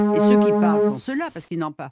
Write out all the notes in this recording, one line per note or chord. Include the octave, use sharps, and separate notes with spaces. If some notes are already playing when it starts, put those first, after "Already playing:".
Already playing: G#3